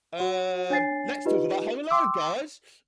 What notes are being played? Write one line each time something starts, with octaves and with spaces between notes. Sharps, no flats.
F#4 C#5 F#5
D4 C#5 G#5 A6 C7
D#4 F4 G4 B4 D#5
G5 C6 D6 E6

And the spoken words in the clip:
Um, let's talk about Home Alone, guys.